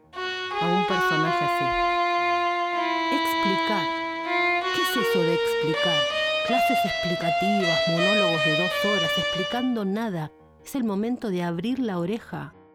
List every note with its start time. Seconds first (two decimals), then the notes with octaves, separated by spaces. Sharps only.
0.15 F#4
0.53 G#4
0.90 F#4
1.28 F4
2.76 E4
4.26 F4
4.63 F#4
5.01 A#4
5.75 D5
6.12 D#5
6.49 F5
6.87 E5
7.24 F5
7.61 E5
7.99 D#5
8.36 D#5
8.73 D5